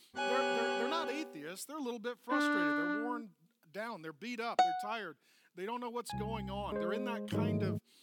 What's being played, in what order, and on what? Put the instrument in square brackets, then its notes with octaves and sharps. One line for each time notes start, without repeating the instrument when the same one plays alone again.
[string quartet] B3 G4 C#5 G#5 F#6
[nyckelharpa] D4
[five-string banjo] F#5
[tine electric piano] C2 G#5
G#3 C5
G#2 D#3 E3 F#3 G#3 A3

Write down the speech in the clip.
They're, they're, they're not atheists, they're a little bit frustrated. They're worn down, they're beat up, they're tired, they don't know what's going on. They're in that kind of